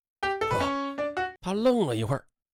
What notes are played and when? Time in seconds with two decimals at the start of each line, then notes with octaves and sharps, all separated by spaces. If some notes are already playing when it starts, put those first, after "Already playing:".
0.23 G4 G5
0.41 A4
0.51 B4
0.60 C#4 C#5
0.98 D4 D5
1.17 F#4 F#5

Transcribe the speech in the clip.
啊！他愣了一会儿。